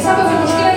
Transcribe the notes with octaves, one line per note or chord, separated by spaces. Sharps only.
E4
E4
E4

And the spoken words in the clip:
سبب المشكلة